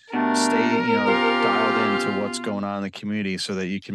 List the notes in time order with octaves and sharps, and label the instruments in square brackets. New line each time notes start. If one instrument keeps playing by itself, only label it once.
[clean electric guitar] B2 [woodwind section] G3 A3 D4 [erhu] A#4
[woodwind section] C4 C#4 G4 [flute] F4